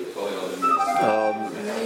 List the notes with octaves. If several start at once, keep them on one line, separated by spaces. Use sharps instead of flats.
E6
D#6
G5
F5
G5